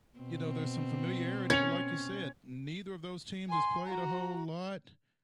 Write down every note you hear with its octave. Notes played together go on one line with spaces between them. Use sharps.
B2 C4
C#4 G#6 C#7 F7
G#5 C6
F#4 A#5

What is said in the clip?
you know, there's some familiarity, but like you said, neither of those teams has played a whole lot.